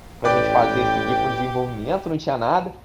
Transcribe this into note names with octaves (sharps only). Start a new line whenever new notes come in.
A1 G4 B4 D5 G5 D6